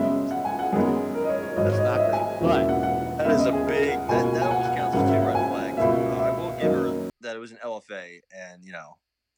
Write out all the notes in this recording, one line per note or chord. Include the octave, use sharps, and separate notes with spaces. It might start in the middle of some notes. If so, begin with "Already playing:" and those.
Already playing: F#2 C#3 G#3 B3 E5
F#5
G#5
F#5
F#2 D#3 G#3 B3 G#4
A#4
D#5
C#5
C#5
G#1 G#2 F#3 D#5
C#5
D#5
D#5
E5
G#5
E1 E2 C#3 F#3 A#3 E5
E5
F#5
F#5
D#2 C#3 G#3 B3 E5
D#5
G#4
A#4
F#5
C#2 B2 A#3 G#5
G#5
F#5
F#5
F#5
G#1 F#2 C#3 F#3 A#3 F#5
E5
F#5
G#5
C#2 B2 A#3 E5
E5
F#2 D#3 F#3 A#3 D#5